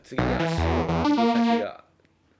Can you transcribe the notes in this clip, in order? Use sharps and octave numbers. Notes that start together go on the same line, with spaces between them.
B1
E3
E2
E2
D4
A#3
A#3